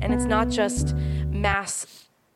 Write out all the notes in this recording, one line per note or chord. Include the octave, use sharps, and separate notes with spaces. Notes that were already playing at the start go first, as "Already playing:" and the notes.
Already playing: C2 A#2
B3
D2 D3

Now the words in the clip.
And it's not just mass